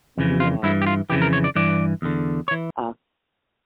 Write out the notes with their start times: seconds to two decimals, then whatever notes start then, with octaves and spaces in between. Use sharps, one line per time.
0.18 F2 C#3 E3
0.40 F4
0.63 G2 E3 E4
0.82 G4
0.87 F4
1.10 F2 C#3 E3 G4
1.22 A#4
1.33 C#5
1.44 D5
1.55 G2 E3 D5
2.02 E2 D3
2.48 C#5
2.51 E3